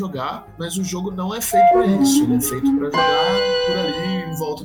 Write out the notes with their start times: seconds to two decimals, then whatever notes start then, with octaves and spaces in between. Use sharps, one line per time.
1.53 F5
1.72 F#4
1.85 G3
1.99 C#4
2.14 D4
2.27 B3
2.42 G#4
2.62 C#4
2.94 B4 G5 C6 F#6